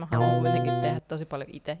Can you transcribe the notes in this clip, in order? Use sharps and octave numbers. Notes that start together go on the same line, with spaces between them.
A#2
B2 F4
F4
F4
F4